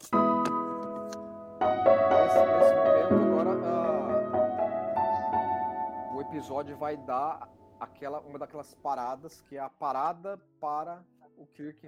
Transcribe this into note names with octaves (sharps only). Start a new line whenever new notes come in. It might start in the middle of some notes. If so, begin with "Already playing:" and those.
E3 G#3 B3 E4 B5 D#6
D#5 F#5
C#5 E5
D#5 F#5
C#5 E5
C#5
D#5
B2 G#3 C#4 E4
D#5
D#5
D#5 F#5
E5 G#5
F#5 A5
F#5 A5